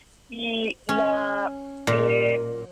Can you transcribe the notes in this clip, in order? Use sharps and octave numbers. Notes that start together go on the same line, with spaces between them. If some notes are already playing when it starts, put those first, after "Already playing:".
C#4
A#2